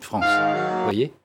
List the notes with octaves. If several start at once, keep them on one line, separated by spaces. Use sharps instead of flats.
G#2 F5
D#3
F#3
A#3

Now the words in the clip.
de France. Vous voyez?